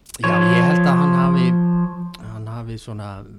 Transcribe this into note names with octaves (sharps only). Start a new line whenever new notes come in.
F3 C#5